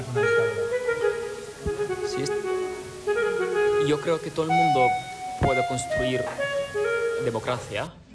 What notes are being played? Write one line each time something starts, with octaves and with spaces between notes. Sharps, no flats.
G#4
A#4
B4
A#4
G#4
G#4
G#4
F#4
G#4
F#4
G#4
F#4
G#4
A#4
G#4
F#4
G#4
F#5
F5
D#5
C#5
G#4
A#4